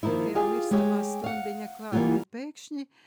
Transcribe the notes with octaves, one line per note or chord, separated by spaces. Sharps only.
D#3 F3 A#3 D#4 E4
F4 G4 G#4 D5 F5
G#3 G4 G#4 C#5 E5
F5 F#5
E3 G3 A#3 B3 F4 G4